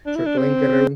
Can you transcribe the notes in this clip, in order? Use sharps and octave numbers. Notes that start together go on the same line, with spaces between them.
D4
E4
D4
C4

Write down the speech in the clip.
sobre todo en Guerrero, en